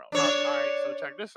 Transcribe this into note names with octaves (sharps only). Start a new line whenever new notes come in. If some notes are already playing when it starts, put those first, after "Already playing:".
D4 C#5